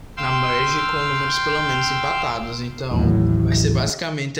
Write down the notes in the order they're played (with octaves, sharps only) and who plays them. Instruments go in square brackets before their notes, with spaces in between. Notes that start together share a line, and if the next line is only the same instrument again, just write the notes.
[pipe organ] F5 G5 C6 E6
[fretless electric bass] A1 D#2 A2 F#3